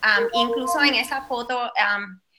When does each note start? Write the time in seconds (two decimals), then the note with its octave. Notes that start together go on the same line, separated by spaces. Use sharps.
0.16 A#4
0.31 F5 C6
0.48 A#4
0.63 F5 C6
0.79 D4